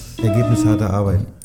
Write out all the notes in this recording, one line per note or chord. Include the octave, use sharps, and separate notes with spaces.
E4
E5
D#5
D4
D#4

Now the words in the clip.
ergebnisharte Arbeit.